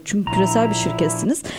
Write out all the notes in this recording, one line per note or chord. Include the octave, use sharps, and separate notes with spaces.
A#1 E4 A#5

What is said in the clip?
Çünkü küresel bir şirketsiniz.